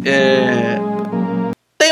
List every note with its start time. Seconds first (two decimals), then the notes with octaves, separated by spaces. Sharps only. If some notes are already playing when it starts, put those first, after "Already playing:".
Already playing: A#2 F#3 A#3 C#4
0.10 G#3
1.12 A#2 F#3 A#3 C#4